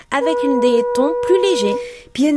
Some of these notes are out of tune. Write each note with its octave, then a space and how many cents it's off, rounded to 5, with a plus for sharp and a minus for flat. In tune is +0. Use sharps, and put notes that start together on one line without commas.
B4 -25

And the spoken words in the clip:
avec des tons plus légers. Bien